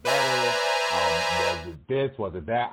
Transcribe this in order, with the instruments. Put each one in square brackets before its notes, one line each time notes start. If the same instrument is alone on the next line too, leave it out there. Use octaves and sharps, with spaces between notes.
[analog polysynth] B4 C5 D5 E5 G#5 A#5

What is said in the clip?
better, um, was it this, was it that?